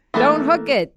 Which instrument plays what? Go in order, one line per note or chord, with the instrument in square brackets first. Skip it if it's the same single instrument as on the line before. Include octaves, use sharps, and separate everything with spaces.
[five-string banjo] E3 A3 A#3 A4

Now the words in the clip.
Don't hook it.